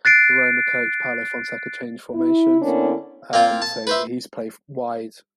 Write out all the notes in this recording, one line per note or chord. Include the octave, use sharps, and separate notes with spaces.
F#6 A6 C7 D7
E4
D3 A#3 B3 C#4 D4 E4
A#3 C4 F4
A5
B4 C5 E5